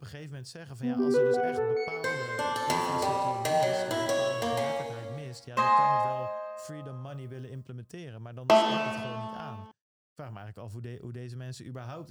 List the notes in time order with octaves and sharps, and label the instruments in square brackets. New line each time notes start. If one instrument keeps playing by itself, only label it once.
[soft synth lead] B3
G4
B4
F#5
A4
C#7
[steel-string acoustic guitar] C5
D4
A4
F2
G3
D#3
F#3
E4
C#5
A#3
C#4
[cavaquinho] C5 D#5 G#5
[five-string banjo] A3